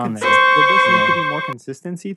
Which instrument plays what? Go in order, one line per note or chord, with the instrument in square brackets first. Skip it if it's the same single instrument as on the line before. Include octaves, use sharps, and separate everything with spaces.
[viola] C5 C#6